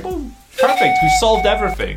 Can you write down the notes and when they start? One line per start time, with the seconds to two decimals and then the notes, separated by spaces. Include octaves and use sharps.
0.58 C5
0.68 G5
0.76 F#5
1.34 F#5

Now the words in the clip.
Boom. Perfect. We've solved everything.